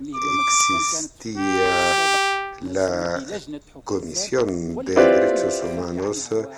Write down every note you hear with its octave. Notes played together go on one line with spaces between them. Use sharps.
D6
G4
C4 E4 F4 G4 B4 D5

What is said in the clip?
existía la Comisión de Derechos Humanos,